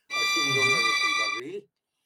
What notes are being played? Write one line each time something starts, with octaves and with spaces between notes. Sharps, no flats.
D6 B6